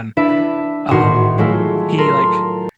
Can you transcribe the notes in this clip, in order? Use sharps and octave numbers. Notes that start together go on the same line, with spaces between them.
D4 E4 B4 E5
G#1 A2 D#3 D#4 F#4 C6
F#3 G#3 A3 E4 F4
A4 A#4 C6